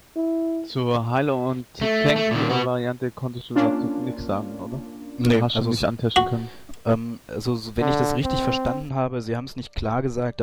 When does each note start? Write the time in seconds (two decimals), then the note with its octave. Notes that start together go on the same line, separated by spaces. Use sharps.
0.16 E4
1.81 A3
2.16 A3
2.31 A#2 D#3
2.49 B3 F#4
3.55 A#3 C#4 D4 F4
6.16 F#4
7.81 D3
8.24 C4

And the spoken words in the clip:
Zur Heiler- und Tank-Variante konntest du natürlich nichts sagen, oder? Nee, Hast du also nicht antesten können. Ähm, also so, wenn ich das richtig verstanden habe, sie haben es nicht klar gesagt,